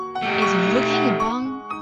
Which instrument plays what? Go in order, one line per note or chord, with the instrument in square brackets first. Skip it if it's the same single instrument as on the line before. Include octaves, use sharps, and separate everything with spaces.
[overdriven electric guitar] A3 G4